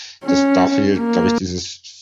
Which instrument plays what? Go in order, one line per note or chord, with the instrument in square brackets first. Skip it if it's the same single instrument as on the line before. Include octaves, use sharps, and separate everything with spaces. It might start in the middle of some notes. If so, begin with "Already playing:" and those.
[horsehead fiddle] C#4
A#3